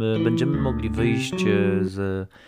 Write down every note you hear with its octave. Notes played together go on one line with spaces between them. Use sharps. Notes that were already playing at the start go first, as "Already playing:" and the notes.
E3
D2
C3
F#3